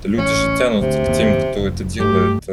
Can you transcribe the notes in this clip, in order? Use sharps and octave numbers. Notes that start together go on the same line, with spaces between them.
A1 C#4
D2 C3
F#1 D#2
F1
G2 A3 G4